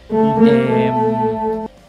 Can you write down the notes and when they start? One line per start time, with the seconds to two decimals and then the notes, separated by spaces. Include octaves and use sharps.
0.10 A3
0.39 A#3
0.69 A3